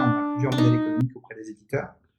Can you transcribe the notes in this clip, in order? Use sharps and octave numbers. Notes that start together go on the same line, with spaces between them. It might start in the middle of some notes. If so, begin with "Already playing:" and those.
Already playing: D4
D4
D#4